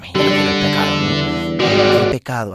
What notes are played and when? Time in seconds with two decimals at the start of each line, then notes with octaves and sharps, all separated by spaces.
0.15 D3 G3 D4
0.99 E2
1.60 G#1 G3 G#3 F#4 D5